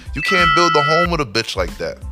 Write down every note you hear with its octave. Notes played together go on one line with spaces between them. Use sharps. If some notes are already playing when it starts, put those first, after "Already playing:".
E7
B6
E6
F6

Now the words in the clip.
You can't build a home with a bitch like that.